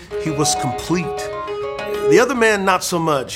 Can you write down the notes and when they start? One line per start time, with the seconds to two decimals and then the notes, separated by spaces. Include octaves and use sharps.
0.11 G#3
0.26 G#3
0.41 F#4
0.56 D#4
0.71 G#3
0.87 F#4
1.03 G#3
1.17 D#4
1.33 F4
1.47 G#4
1.63 C#4
1.79 G#3
1.94 G#4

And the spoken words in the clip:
he was complete. The other man, not so much.